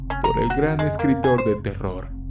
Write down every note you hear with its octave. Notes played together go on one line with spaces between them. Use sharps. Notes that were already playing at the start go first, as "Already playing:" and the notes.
C#4
A#5
F#4
G#3
A#3
G#5
C5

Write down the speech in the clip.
por el gran escritor de terror,